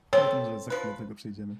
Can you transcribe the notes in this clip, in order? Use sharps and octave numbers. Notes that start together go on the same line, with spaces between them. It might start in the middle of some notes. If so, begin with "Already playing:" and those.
C4 A4 C#5
F3 B4